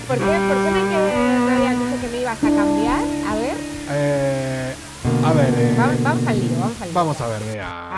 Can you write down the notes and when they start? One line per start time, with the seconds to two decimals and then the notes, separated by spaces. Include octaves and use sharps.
0.20 G3
1.14 B3
2.43 D4 E4
5.05 B2 D3 A#3